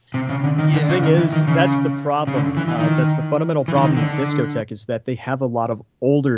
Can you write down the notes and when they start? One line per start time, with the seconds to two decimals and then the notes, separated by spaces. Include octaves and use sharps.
0.14 C3
0.29 C#3
0.44 D3
0.59 D#3
0.74 D3
0.89 C#3
1.03 D#3
1.17 E3
1.33 D#3
1.47 C#3
2.27 C#3
2.35 D3
2.57 E3
2.68 E3
2.79 D#3
3.68 E3
3.75 D3
3.82 D#3
3.97 D3